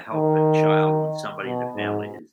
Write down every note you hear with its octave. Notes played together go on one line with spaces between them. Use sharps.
D#3
B2
G#2